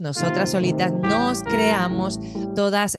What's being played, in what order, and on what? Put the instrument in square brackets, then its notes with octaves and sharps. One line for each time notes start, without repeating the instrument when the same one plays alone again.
[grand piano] C3 D#3 A3 [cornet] F4
[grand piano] C3 D#3 A3
[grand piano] A1 A2 G3 [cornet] G4
[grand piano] A1 A2 G3 [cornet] A#4
[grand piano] A1 A2 G3
A2 G3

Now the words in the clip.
nosotras solitas, nos creamos todas